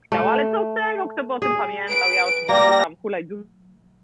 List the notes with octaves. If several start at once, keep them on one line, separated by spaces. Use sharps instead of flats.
A3
G#4
B4 D7
G3 A#3 D5 A#6